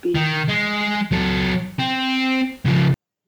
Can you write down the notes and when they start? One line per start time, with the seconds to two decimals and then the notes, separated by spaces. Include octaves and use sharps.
0.15 D#3
0.49 G#3
1.11 F#3 A4
1.79 C4
2.65 C#3 F3